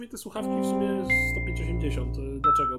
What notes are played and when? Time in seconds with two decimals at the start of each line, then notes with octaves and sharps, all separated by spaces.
0.36 G3 C4
1.10 A#1 C7
2.44 E6